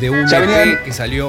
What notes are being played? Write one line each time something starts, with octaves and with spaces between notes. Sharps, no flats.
C#4
F#5
E4
D4
B4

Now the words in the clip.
de un Ya EP venían- que salió.